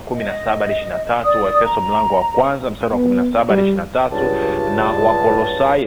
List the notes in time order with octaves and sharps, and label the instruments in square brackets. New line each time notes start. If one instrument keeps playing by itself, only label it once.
[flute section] D#5
D5 D#6
A#5
[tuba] B3
G3
[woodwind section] C#2 G2 A5